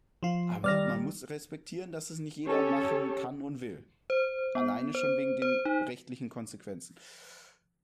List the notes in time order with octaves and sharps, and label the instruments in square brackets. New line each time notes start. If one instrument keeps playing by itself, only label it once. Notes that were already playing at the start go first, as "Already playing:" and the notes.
[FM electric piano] F3 F4
[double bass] D#3 G3 [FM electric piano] D5 F6 A#6
[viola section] C#4 G4 A4 C#5
[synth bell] C5
B3
C5
C5
D#4